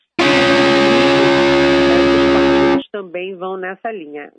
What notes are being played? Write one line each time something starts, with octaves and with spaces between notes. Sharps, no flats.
C#4 F4